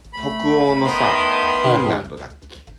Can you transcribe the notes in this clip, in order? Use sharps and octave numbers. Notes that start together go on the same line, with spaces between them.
A3 B5
A2 D#3 B3 B4 C6